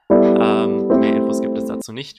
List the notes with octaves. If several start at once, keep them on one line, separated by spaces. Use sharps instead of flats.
G3 B3 E4 A4 D5
A3 C4 E4 G4 C5